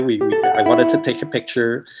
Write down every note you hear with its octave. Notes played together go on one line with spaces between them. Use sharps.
G4
A4
F#5
F#5
E4